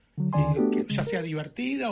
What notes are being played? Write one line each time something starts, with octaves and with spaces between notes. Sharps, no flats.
D3 F#3
D#2 D3 D#3 D5 G#5 C6
A3 B3 D4 F#4 G4 A4
C#3 G#3
A#4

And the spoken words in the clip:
eh, que ya sea divertida